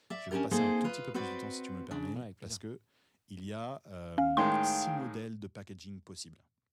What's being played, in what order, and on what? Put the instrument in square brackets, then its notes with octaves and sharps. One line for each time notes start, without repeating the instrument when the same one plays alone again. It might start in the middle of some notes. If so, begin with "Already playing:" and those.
[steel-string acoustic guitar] D5 E5
C#4 D4 F4 G4 A#4
A#3 C4 D#4 G#4 A4 C5
F4 B4
C4 F#4 B4 C5 D5
C#3 D4
[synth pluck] C#4 [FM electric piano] F5
[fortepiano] A2 D#3 G#3 [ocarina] G5 [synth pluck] C6